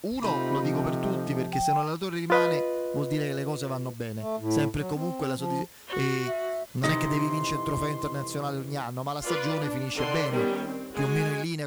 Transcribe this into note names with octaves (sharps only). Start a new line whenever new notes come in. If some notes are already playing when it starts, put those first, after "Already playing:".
C3 A3 D#4 F4 B5
F3
G5
F4 B4 D#5
A3
A2
F#3
C4
F3
F#4
E5
F2 C3 E3 D#4 C6
F4 B4 D5
D4
D3 D#3 D4 D5 C6
D#3 G3 B3 C#4
C4
G#3 F#4 G#5